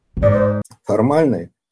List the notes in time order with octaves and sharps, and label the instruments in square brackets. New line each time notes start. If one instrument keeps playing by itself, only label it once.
[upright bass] A#2
[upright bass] G#2 [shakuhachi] D5
[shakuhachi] C5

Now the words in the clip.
формальной.